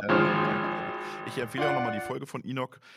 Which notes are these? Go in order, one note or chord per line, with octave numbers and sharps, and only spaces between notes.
G#1 F3 G#3 C5 C#5 F6
F4 D5 F#5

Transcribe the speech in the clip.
Ja, ja, sehr gut. Ich empfehle auch nochmal die Folge von Enoch,